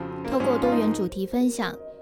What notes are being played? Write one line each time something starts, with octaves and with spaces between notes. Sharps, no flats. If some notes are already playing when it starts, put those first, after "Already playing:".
Already playing: F2 C#3 F3 C4
A#3
C4
G#2 F3 G#3 C#4
F4
D#4